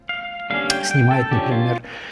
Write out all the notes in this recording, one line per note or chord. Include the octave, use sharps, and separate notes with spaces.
F5
D3 G3 A#3 C#4 F5
G5
G5
A4
D3 F3 C#4 G4
F4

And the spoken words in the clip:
снимает, например,